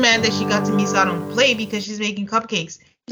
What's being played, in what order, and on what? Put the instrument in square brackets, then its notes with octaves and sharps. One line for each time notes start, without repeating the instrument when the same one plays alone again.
[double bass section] G2 D3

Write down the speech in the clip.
mad that she got to miss out on the play because she's making cupcakes.